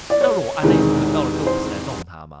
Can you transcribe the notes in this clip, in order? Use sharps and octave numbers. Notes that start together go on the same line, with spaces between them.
D5
C#5
E1 E2 C3 D#3 G#3
C5